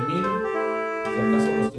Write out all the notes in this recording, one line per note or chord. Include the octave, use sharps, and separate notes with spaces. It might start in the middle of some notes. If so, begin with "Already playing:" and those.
Already playing: A4
A3 C5
G4
E4
A3 G4
A3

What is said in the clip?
mil, si acaso los que